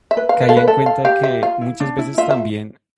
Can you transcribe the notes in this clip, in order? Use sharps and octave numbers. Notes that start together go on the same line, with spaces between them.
E5
B4
F5
B4
A4 F5
B4
A4 E5
F5
G4 F5
E5
F4 F5
E4
D4
E4
F4 E5
E5